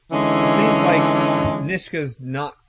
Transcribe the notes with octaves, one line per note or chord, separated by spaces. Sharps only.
D3 E3 G#3 C#4 D#4